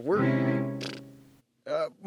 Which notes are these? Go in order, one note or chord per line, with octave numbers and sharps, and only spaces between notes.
C3 D#3 G#3 C#4 E4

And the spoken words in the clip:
We're uh,